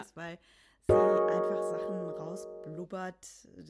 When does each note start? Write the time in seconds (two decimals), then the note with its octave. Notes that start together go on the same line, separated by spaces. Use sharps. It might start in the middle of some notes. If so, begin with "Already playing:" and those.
0.89 F#4 G#4 A#4 C#5 D#5